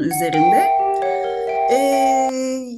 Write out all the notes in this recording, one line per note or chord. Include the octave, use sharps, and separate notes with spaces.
F#5
A#4 G5
E5 G5
G4
C#5 F#5
A#4
E5 G5
C#5
E5 G5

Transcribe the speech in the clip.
üzerinde. Ee,